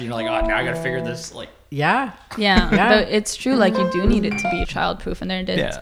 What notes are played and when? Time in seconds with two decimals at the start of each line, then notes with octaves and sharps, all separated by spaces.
0.19 E4
0.60 E3
3.52 A3
3.75 C5
4.04 G#3
4.31 D7
4.45 F5